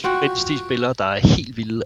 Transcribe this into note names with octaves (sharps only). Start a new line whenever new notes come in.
F4 F#4 G5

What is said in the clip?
men, spillere, der er helt vilde.